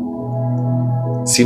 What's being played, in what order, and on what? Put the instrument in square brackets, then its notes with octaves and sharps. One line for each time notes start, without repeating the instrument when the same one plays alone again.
[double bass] B2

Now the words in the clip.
si